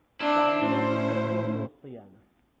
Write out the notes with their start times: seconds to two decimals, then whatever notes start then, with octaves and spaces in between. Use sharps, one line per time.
0.20 C4 D4 E4
0.61 A2 C#4 E4 F#4 C5